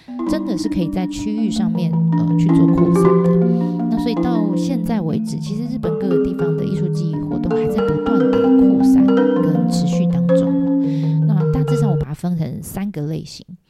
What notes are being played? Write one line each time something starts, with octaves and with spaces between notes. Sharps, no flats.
B3
E4
G3 D#4
D4
D4
G3
D4
D4
A3
A3
E3
E3
D4
E3
C#4 E4
F3
F4
F3
G4
F3 F#4
F3
A#3
D4
A#3
D4
F3 E4
D4
F3
A3
A3
A3
D#3
F#3
A3
G3 A4
C4
G#4
G3
D#3 G#4
G3
D#3
G3
D4
A#3
A#3 A4
G3
A#4
D4
C4 A#4
G3 B4
A#4
C4
G3
C4
G3
A#4
D4 B4
F3
A#3
F3
F3
F3
C#4 C5
C#4
C#4
D#3
D#3
D#3
D3 A#4
D3
A#4
D3